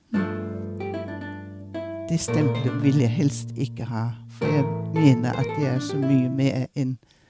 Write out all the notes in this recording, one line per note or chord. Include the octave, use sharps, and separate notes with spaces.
G2 F3 A3 D4
G4
E4
D4
D4
E4
A#2 A3 A#4
A#4
C5
D4
D4
A2 E3 A3 A#4
A4
C5
A#4
A4
D4
D4
G4
E4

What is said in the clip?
Mm. Det stempelet vil jeg helst ikke ha, for jeg mener at jeg er så mye mer enn